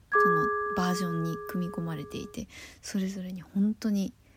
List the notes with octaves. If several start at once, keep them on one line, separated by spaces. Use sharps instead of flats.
G#4 D6 G#6